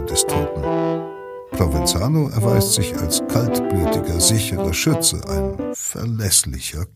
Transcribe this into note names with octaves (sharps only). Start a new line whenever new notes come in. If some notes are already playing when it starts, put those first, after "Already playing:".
Already playing: F4 A4
G4 B4
D3 B4 D5
E3 G4 B4
C4 E4
F3
G3
A3
B3
B3 D4
C4 E4
D4 F4
B3 E4 G4
E4 G4
E4
A3 D4 F4
F3 C4 E4
G3
E3
G3
B3 D4